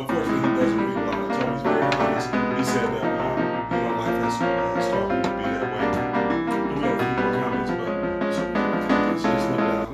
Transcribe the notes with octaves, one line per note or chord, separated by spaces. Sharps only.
A2
E3 G#3
A2
E3 G#3
G3
A#3 D4
G3
A#3 D4
C#3
F#3 A3 D4 G4
C#3
F#3 A3 D4 G4
B2
G#3 B3
B2
G#3 B3
C3
F3 A#3 D#4
C3
F3 A#3 D#4
A#2
F3 A#3
A#2
F3 A#3
A#2
F3 A#3 C#4
A#2
F3 A#3 C#4
G3
C4 F4
G3
C4 F4
B2
G3 A#3 D4
B2
G3 A#3 D4
E3
G3 A#3
E3
G3 A#3
B2
G3 B3
B2
G3 B3
F3
G#3 C#4
F3
G#3 C#4
F3
G#3 B3 D4
F3
G#3 B3 D4
E3
G#3 C#4 F4 A4
E3
G#3 C#4 F4 A4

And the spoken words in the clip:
unfortunately, he doesn't read a lot. I told him he's very honest. He said that, uh, you know, life has, has taught him to be that way. And we had a few more comments, but for some reason, my comments just went down.